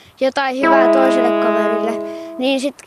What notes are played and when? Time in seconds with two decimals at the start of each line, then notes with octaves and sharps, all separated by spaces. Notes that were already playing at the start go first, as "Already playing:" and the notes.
0.63 G#3 E4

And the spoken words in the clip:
jotain hyvää toiselle kaverille, niin sitten